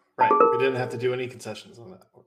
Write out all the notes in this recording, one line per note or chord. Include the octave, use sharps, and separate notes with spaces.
A5
G#4
A#4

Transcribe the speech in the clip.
Right. We didn't have to do any concessions on that.